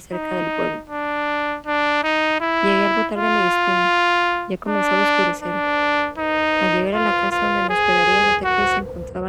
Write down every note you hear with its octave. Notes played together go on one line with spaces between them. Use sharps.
D#4
D4
D4
D#4
E4
F4
D4
D4
D#4
F4
F4
G#4
F#4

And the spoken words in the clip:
cerca del pueblo. Llegué algo tarde a mi destino. Ya comenzaba a oscurecer. Al llegar a la casa donde me hospedaría noté que se encontraba